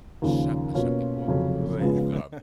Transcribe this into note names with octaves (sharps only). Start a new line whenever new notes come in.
D#2 C#3 F3
B2 A#3 C#4 F4
F1 F2 C#3 F#3 C#4
C#3 F3 G#3 B3 F4